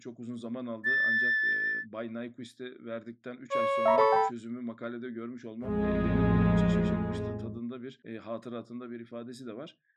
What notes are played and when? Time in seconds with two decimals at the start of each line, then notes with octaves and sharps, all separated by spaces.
0.84 A6
3.52 C#5
3.86 E5 A#5 B5
3.98 A4 C#5 B5 C#6
4.12 G5 B5
5.63 A1 F2 G#3